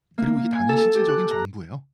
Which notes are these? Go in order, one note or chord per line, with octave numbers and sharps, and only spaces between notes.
A#3
G#5
A4
G4
F#6
A#5